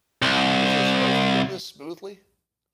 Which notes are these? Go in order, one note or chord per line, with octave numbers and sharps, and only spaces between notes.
C2